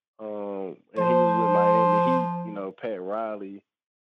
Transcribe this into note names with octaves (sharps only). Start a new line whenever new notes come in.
F3 C5